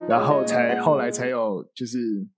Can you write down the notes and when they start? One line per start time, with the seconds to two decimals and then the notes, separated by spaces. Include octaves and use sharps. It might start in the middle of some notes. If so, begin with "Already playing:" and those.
Already playing: F3 D#4
0.10 C#5
0.17 G#3
0.31 D#5
0.44 A#2
0.50 D#5
0.69 G#3 F#5
0.95 G#3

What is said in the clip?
然后才后来才有就是。